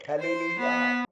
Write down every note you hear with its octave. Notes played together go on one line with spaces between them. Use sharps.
C5
B3